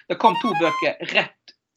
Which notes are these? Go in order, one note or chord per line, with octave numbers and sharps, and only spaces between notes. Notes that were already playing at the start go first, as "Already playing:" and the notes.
C#6
A#5
C#6
G#5
C6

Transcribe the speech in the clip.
Det kom to bøker rett